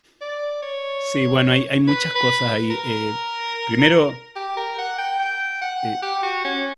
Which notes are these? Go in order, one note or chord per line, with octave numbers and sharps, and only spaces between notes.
D5
C#5
B4
B4
A#4
G4
A#4
F#5
G5
G5
F#5
G4
F#4
C#4